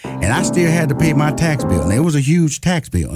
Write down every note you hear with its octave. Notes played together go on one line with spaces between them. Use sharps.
C2
C3 E3 A3 D4
C2
C3 E3 A3 D4
B1
A2 E3 G#3 C4